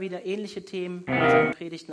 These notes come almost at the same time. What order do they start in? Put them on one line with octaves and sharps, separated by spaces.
C3 B3 E3 D#3 A#3